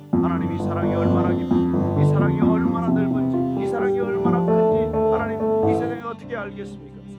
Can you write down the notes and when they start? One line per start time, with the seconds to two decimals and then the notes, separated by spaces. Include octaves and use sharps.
0.13 F2
0.36 G1
0.59 G1
0.82 G1
1.05 F2
1.28 F2
1.51 F2
1.73 G1
1.96 D3
2.19 F2
2.42 F2
2.65 F3
2.88 C3
3.11 C3
3.33 F4
3.57 G3
3.79 G3
4.02 G3
4.25 F3
4.48 A3
4.71 D#2
4.93 A3
5.17 A3
5.40 A3
5.63 A1